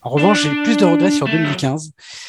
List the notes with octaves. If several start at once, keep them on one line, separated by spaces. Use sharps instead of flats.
D4
A3
F#3